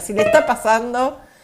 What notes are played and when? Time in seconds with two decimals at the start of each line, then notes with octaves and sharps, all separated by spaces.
0.19 D#5
0.26 E5
0.33 F5